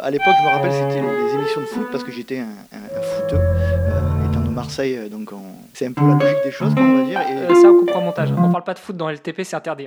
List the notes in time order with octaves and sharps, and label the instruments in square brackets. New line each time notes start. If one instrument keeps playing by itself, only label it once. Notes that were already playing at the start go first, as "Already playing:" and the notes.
[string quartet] G5
C#3
G#4
A4
B3
[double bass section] G#2 E3 [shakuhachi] C#5
[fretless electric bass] F1
[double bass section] D2 B2 A3
[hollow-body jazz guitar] D3
C#5
D2
C4
G5
F4
D5
C#2
F3